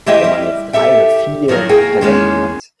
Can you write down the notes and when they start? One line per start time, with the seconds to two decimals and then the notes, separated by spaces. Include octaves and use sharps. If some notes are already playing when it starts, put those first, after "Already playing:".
0.06 E3 G4 C5 D#5 E5 G5
0.24 G3
0.73 G4 A4 E5 G5
1.48 D#3 F3 F#3 A#4
1.69 A#3 F#4 G#4 G5
2.01 E2 D#3 G#3 A#3 C#4